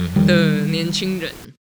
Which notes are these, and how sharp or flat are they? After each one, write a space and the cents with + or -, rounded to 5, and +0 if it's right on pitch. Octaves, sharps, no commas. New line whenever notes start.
D#3 +0 G3 +0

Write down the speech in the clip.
的年轻人。